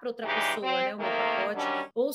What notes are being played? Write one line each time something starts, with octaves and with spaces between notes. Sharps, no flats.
G2 C#3 E3 G#3 D#4 G4
C4
C3 D#3 A3 A#3
D#3 F#3 G3 C#4 D4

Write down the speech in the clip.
para outra pessoa né, o meu pacote, ou